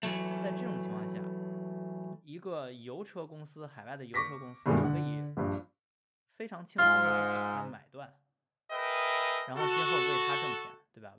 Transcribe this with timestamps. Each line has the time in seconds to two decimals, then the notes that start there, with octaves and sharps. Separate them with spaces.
0.03 E3 F#3 A3
4.14 C#6 D6 A#6 B6
4.66 G2 B2 D#3 G#3 A3
4.82 D3 F#5
5.37 A#1 G2
6.79 G#2 F4
8.72 G#4 A#4 B4 D#5 E5 G5
9.56 F#4 A4